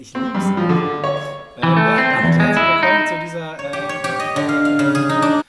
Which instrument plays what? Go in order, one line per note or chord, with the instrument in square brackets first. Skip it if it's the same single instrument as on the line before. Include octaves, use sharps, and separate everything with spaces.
[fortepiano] C4
G2
F3
D3
C#5
[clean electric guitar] E3
A3
C4
E2
G#3
E4
D#4
[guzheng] C#5
G4
C#5
G4
D#5
D3
F5
F5
C#3
G#4
D#4
D4